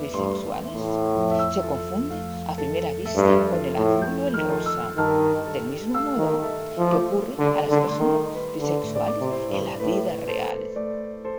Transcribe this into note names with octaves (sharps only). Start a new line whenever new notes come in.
G2
A2
G2
A2
D#3
D#3
D#3
F3
D3
D3
D#3
D3
C3
G2
A2